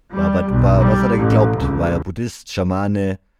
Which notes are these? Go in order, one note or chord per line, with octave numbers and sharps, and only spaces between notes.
G3
B1
G3
A1
C#2